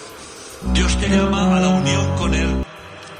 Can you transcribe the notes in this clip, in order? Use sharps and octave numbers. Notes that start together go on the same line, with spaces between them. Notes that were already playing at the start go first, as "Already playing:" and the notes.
B1
C#2 G3
F#3
F#2 C#3
C2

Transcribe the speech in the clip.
Dios te llama a la unión con Él